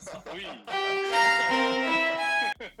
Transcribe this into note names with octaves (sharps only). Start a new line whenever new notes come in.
G4
F5 A#5
C4 A#4
E4 E5
G#5